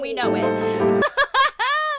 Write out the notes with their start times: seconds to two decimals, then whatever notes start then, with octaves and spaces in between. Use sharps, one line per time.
0.23 A2 G3 A#3 D#4 A4
0.42 A4 C5
0.61 A4
0.80 A2 G3 A#3 D#4 G4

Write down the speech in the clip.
we know it.